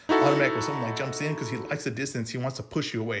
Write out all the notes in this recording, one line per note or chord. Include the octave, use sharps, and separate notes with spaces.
D#4 E4 F#4 A4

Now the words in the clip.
automatic when someone like jumps in because he likes the distance. He wants to push you away.